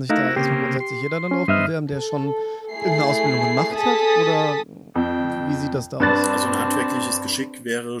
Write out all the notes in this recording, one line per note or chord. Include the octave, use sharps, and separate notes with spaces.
A3 D#4 E4 F#4 A#4 F5
C#3 A#3 C4 G4
C6
C#4
G2 B3 C5 D#5 E5 F6
A4
A3 E4 G#4 C7
G#4 A4 A5 D#6 A6 B6
F2 G5
G2 C4 D4 F#6 A6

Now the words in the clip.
sich da erstmal grundsätzlich jeder dann drauf bewerben, der schon irgendeine Ausbildung gemacht hat? Oder wie sieht das da aus? Also ein handwerkliches Geschick wäre